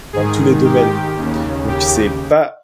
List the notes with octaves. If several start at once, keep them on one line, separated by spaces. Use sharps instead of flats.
G#2 D#3 G#4
G4
D#2 C#3
G4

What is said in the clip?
dans tous les domaines. Donc c'est pas